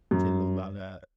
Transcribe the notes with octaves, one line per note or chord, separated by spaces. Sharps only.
F#2